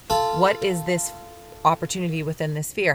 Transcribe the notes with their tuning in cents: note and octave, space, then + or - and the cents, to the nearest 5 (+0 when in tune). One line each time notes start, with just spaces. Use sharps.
F4 -15 A4 +0 B5 -10